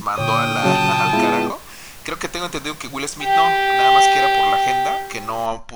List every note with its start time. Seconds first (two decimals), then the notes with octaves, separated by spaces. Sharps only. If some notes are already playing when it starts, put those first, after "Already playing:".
0.18 A#2 D3 C#5 G5 D#6
0.63 C#3 F#3 A5
1.13 G#3 B3 E4 F4
3.24 G4 G5